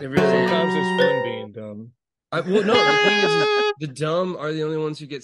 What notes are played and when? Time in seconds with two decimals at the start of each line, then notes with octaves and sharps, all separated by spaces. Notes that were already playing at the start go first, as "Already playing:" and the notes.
0.17 F#3 A3 C5 A#5
0.48 G3
0.99 B4 C5 A6
2.75 G#4